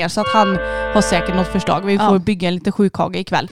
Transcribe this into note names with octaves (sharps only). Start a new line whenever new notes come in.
C5 C#6 F6
G#1 A3 D4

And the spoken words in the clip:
Ja. Så att han har säkert något förslag. Vi får Ja. bygga en liten sjukhage ikväll.